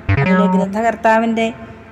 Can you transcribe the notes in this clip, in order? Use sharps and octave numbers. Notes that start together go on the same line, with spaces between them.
G2
C#3
F#3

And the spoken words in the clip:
അതിലെ ഗ്രന്ഥകർത്താവിന്റെ